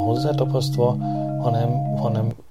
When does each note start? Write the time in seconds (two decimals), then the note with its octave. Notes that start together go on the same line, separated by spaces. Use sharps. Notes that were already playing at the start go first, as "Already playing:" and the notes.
Already playing: D#4 F5
0.17 C#3
0.46 C#3
0.73 G#3
1.01 D#4 F5
1.15 D#5
1.29 C#3 D#5
1.43 F5
1.57 C#3 F#5
1.71 F5
1.85 G#3 D#5
1.99 C#5
2.12 F#3